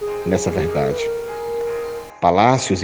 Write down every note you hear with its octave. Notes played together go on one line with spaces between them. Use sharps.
G#4
G#4
G#4
G4
G#4
A4
B4
A#4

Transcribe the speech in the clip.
nessa verdade. Palácios